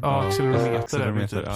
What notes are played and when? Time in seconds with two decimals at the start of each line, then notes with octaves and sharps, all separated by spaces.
0.21 G4
0.53 A#2